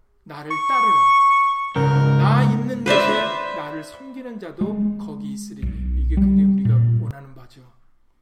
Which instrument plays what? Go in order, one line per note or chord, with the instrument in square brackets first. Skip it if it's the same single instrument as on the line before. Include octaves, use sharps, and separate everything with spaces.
[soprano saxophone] C#6
[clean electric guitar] C#2 G#2 [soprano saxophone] A#4
[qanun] B4 C5 D5 E5
[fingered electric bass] G#3
B1
G3
A#2